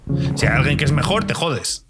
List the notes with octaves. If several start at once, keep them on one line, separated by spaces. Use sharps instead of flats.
E1 C#3 F3
C#2 G2 D3 E3
F#1 D#3 A#3
G3